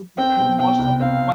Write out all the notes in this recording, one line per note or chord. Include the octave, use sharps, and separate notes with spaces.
C4 G5
B2
B2 G5
C2
C4 F5